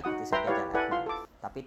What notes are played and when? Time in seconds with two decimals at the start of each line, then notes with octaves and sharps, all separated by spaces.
0.04 D#4 F#4 F#5 D#6
0.33 B4 E5 G5 A#5 C6
0.47 E4 G4 B4 C#5 D5 F5
0.74 E4 A4 B4 D5 F#5 G#5
0.91 F4 F5 C6
1.06 A4 D6